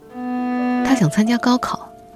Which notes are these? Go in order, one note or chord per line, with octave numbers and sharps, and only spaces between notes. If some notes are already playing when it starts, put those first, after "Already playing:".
B3